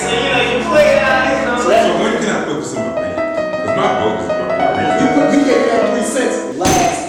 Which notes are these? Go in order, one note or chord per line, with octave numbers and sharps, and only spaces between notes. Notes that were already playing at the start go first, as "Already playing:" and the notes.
Already playing: C#2 F#3 F#5
C#2
C#3
A3
C#2
E2 D#5
E5
D#4
E5
A3
D#4
A3
D#3
E3
E3
D#4
C4 E5
C4 D#5
D#4 E5
F#3 D#5
C4 D#5
E5
C#3
F#5
F#3 E5
C4
D#5
F#3
E5
C4 F#5
F#5
D#3
F#5
E5
D#3
F#5
D#3 D#5
C4
C#5
C4
E5
G#3 D#5
E4
E4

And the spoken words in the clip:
So you know you play it out. You know. So that- So when can I put this in my bank account? Because my book is about to Right, get 'cause we put, we gave you that three cents last